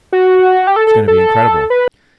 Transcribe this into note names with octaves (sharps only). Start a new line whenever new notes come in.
F#4
G4
A4
A4
A4
B4